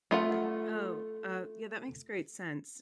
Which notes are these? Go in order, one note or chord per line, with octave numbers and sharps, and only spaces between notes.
A3 F4 F#5